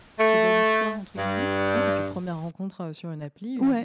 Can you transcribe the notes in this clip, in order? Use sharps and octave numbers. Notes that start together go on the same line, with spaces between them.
A3
G2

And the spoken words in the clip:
plutôt belle histoire entre guillemets. Oui, et puis première rencontre euh, sur une appli, Ouais.